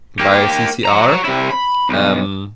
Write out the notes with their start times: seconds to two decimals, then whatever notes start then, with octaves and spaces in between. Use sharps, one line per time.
0.19 A#3 G4
0.85 C#5 A#5
1.25 C3 E4
1.51 B5
1.89 B1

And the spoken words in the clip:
bei CCR. Ähm,